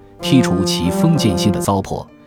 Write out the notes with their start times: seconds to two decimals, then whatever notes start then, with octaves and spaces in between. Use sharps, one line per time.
0.21 F3
0.84 G3
1.15 F3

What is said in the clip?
剔除其封建性的糟粕，